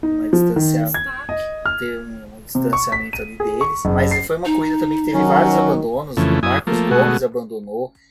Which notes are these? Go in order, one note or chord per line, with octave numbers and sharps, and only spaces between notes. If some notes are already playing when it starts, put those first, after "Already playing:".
D#4
F3
D#3
G#6
D#5
F6
C3
C#6
B6
D#7
G#4
C#6
F#1
C7
D#4
D#3 F#3 C#4
F2 C#3 E3 A3
F#2 E4 G#5 D#6
F3 A3 A#3
B2 G#3 A3 F#4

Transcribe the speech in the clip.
Uma distância. Destaque. Ter um distanciamento ali deles. Mas foi uma corrida também que teve vários abandonos. O Marcos Gomes abandonou.